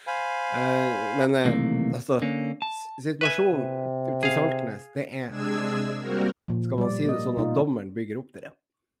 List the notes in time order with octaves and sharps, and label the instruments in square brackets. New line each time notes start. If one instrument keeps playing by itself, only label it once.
[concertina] C5 F5 G#5 B5
[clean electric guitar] B1 C3 D#3 E3 A3 A#3
D3 A#3 C#4
A5
[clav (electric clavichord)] B4 E5 G#5
[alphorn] C3
[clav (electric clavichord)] G#4 F5
[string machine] C3 G#3 D4 G#4 G#5 E6
G3 A#3 C4 F#4 A#4
[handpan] A#2 F3
G3 D5
A#3 D#5
B2 D#4 F4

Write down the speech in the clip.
Men altså Situasjonen til Saltnes, det er Skal man si det sånn at dommeren bygger opp til det?